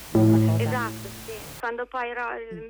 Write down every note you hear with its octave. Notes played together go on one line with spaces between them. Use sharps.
A2